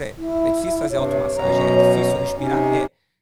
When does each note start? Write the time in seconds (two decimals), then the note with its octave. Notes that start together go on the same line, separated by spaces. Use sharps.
0.18 E4
0.91 G2 C3 C#5
1.38 F#2 B2 A#5
2.38 C3 C#4 D#4